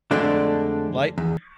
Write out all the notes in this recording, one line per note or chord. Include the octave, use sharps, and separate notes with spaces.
F2 D3 G#3 A3 D4
E2